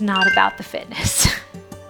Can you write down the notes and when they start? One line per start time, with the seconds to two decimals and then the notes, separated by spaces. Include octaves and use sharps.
0.16 F7
0.22 G6
0.28 C7
0.33 F7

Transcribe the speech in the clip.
not about the fitness,